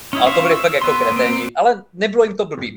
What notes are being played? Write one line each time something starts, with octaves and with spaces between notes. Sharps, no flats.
C#4 D#4 E4
C5 E5 F5 C#6
E6
B3 C6
A#3 C4